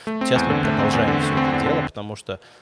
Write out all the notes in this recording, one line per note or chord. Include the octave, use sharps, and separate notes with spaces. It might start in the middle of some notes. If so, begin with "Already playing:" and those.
A3
C4
E2
D3
A3
C4
E2
D3
A3
C4
E2
D3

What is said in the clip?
Сейчас мы продолжаем все это дело, потому что